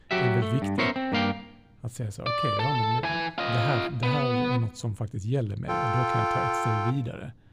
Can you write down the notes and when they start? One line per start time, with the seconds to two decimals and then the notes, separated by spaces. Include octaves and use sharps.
0.11 F#3 F#4 G4 E5
0.42 A3
0.62 G2
0.78 B3 C#4 A#4 C5 C#5 E5
0.96 C4
1.12 G2 A#3 F5 G5
2.26 D5
2.60 A4
3.04 E3 G#5
3.38 F4 D#5
4.03 B3
5.68 F4 A4 G5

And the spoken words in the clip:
är väldigt viktig. Att säga så okej, ja men nu, det, här, det här är något som faktiskt gäller mig och då kan jag ta ett steg vidare.